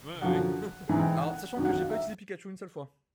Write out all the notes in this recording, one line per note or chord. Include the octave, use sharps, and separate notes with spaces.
F#2 D3 F3 F#5
G#2 E3 G#5
G5
F#5
F#2 D#3
F#5
F5
E5